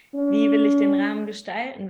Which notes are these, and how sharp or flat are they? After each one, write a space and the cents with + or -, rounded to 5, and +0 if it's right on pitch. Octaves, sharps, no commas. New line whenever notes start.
C#4 +40